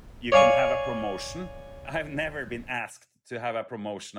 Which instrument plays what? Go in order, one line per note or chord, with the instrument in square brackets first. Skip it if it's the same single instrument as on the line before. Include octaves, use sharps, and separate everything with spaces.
[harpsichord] C#5 D5 F5 G#5 C#6